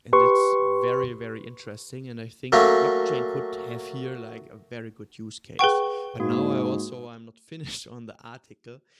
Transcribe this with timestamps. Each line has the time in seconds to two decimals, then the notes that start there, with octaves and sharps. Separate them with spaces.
0.13 G4 B4 C6 C#6
2.52 F#3 A3 A#3 C#4
5.59 G#4 B4 F#5 G5 C#6
6.20 G#2 A#3 F#4